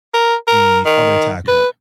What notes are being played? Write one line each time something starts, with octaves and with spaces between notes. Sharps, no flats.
A#4
A#4
D#3
B4